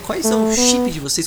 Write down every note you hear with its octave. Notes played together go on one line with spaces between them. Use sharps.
A3
B3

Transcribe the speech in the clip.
Quais são o chip de vocês?